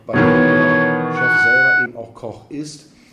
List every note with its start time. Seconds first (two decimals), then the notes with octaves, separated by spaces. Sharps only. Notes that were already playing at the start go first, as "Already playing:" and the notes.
0.13 B2 D#3 E3 C#5
1.16 F#5